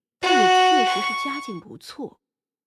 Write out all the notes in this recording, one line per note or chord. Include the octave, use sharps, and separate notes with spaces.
F#4
C#6